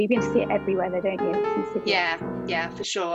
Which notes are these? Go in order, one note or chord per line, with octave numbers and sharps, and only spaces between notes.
D2 D3 G3 C4 A#4
G#4
G#4
A4
C2 B2 F#3 B3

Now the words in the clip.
You begin to see it everywhere, though, don't you? It's insidious. Yeah, yeah, for sure.